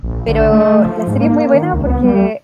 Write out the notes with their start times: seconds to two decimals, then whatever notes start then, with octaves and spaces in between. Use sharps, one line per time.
0.03 A#1
0.28 D3
0.52 A3
0.81 F3
1.07 G#2
1.20 A#3
1.54 D#3
1.73 C#2
1.86 B3
2.04 G3